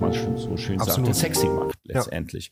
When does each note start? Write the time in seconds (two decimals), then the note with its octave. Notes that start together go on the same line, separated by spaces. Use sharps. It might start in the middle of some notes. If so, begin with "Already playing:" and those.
Already playing: C2 A#2 A4
1.15 F2 D#3
1.35 G4 A#4